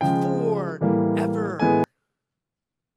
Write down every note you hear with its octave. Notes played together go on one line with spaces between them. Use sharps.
C#3 F3 G#3 G5
A2 E3 G3 A#3
A2 E3 G#3 B3 G#5